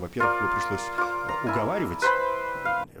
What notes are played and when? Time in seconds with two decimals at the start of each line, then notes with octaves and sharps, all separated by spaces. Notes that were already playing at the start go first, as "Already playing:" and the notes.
0.20 F4 A#4 D5
0.98 F4 D6
1.29 A#5
1.47 E4 G#5
2.02 B4 C5 G5 B5
2.65 F5